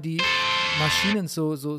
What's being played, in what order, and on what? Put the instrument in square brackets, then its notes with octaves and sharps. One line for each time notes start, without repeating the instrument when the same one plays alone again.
[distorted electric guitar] A4 C5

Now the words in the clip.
die Maschinen so, so,